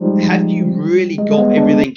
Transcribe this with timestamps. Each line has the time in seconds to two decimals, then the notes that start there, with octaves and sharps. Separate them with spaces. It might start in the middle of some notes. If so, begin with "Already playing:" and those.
Already playing: F3 G3 G#3 D#4
1.18 G#3
1.31 G#3
1.38 B3
1.57 D4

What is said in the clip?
have you really got everything